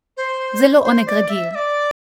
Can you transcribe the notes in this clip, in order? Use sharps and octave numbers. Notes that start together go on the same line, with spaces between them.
C5
C5
D5
E5
E5
D5